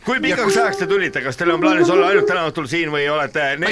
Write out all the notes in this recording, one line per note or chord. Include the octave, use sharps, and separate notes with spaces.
D#4
G4
F4
D#4
F4
G4
G#4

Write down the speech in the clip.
kui pikaks kus... ajaks te tulite, kas teil on plaanis olla ainult täna õhtul siin või olete ma